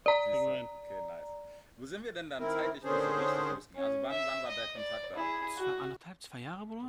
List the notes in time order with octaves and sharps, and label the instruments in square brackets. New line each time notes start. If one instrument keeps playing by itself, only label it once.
[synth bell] D5 A#5
[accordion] D#3 C4 E4 A#4
D3 D#3 C#4 D4 G#4 C5
[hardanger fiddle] C#4
E5
D#5
D5
E4 G#4
F#4